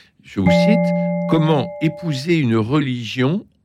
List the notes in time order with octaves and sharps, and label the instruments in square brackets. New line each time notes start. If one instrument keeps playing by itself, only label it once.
[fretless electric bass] F3 [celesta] D5 G#5 C7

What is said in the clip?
Je vous cite Comment épouser une religion